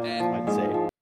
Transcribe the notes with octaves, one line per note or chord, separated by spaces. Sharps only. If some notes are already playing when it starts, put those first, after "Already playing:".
Already playing: A#2 A#3
F3
G#2 G#3
F3